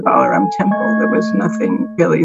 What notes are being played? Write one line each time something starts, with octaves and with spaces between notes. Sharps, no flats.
A4 G#5
A3 D#5 C#6 G#6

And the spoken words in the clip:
Balaram temple, there was nothing really